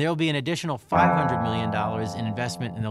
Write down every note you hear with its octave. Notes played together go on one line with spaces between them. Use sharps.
F2 E3